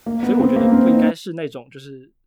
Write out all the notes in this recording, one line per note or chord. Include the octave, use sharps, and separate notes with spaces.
A#3
B3
C4
A#3
C4
D#4